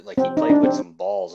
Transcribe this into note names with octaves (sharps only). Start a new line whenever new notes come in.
C4
D#4
D4
C4